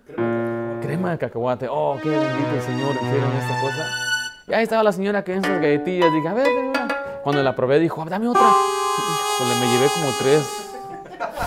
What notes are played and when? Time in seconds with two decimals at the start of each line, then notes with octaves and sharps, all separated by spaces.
0.18 A#2
1.89 D#4
2.24 B2
2.61 A#5
2.93 B2
3.30 A5
3.62 F#6
5.43 D3
6.02 B5
6.45 B4
6.74 C#4
6.89 C#4
7.32 F#4
8.35 G4 G#4 C6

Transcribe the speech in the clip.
Crema de cacahuate. Crema de cacahuate. Oh, qué bendito el Señor hicieron esta cosa. Y ahí estaba la señora que en esas galletillas. Dije, a ver, dame una. Cuando la probé, dijo, dame otra. Híjole, me llevé como tres,